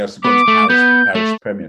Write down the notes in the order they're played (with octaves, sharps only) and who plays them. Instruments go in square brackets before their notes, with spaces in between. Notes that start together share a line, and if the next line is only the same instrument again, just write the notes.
[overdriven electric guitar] B3 [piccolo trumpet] D6
[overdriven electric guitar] A3
[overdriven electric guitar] B3 [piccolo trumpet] G6
[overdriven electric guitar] A3